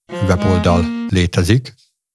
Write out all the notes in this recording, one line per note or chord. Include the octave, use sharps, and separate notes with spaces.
F3
G#3
A#3